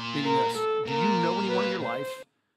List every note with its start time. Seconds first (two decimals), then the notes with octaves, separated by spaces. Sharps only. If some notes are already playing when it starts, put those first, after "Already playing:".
Already playing: A#2
0.24 A#4
0.55 A4
0.86 A#2 A#4
1.49 B4
1.81 C5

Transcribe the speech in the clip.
Meaning this do you know anyone in your life,